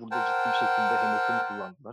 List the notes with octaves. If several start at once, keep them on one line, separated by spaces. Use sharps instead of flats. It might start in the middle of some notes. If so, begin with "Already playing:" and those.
A#4 C5 F#5 G5 A5